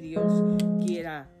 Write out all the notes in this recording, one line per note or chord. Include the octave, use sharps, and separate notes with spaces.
F3 G#3